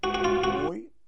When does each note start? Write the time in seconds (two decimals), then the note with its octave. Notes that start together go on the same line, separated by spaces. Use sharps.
0.04 F#4
0.14 F#4
0.24 F4
0.44 F#4